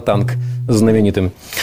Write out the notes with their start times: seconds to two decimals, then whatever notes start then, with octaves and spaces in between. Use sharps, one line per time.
0.14 B2